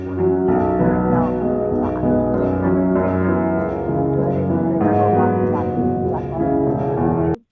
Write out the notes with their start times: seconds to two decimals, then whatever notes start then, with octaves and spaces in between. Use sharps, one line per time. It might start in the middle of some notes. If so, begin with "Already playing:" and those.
Already playing: F#2
0.17 F#3 C#4 F#4
0.48 B1
0.79 B2 F#3 B3
1.09 B2
1.41 G#3 B3
1.71 B1
2.03 B2 G#3 B3 G#4
2.34 F#2
2.64 F#3 C#4
2.95 F#2
3.26 E3 B3
3.57 C#2
3.87 C#3 E3 G#3
4.19 F#2
4.49 E3 B3
4.80 G#2
5.12 F#3 B3
5.42 F#1
5.73 E2 B2 F#3
6.04 C#2
6.36 C#3 G#3 E4
6.66 E1
6.97 E2 E3